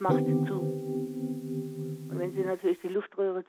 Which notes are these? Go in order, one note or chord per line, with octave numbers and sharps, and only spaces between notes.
D3 D#3 B3 C4 G4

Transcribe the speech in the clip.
macht zu. Und wenn sie natürlich die Luftröhre